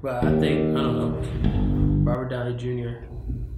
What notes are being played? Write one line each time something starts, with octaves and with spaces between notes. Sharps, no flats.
D#2
G1